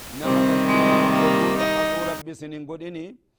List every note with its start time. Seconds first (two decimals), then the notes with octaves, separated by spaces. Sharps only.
0.24 C3 D#3 G3 C4
0.68 G#3
1.13 A#3
1.58 D#4